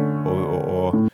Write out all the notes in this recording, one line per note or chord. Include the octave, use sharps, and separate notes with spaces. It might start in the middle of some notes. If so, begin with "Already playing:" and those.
Already playing: D3 A3 C#4
A2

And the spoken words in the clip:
å